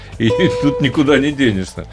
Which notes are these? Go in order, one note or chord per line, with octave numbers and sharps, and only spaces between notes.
B4